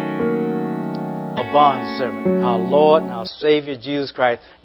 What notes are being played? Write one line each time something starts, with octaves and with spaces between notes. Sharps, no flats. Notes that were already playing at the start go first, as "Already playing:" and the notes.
Already playing: D#3 F#3 A3 C#4 F#4
A#3
A3 C#4 F#4
F#3